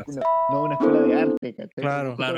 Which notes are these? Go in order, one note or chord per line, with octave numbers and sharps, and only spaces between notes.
E5 B5
B3 C4 D4 E4 A4 C5